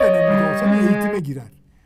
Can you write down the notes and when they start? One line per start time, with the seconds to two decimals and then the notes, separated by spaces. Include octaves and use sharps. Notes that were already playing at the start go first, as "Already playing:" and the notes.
Already playing: C#5 D#5
0.27 G3
0.64 G#3